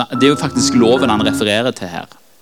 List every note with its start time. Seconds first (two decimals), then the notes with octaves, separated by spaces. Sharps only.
0.14 C#3 E6
0.34 F2
0.55 C#3
0.76 F#3
0.96 F2 F6
1.17 C#3